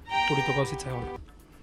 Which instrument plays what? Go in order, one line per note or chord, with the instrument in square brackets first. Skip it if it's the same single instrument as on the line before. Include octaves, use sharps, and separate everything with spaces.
[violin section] B3 G4 G5 A#5